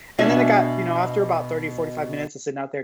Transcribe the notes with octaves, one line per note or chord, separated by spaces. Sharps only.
B2 D4 E5 G#5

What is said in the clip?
And then it got you know after about 30 45 minutes of sitting out there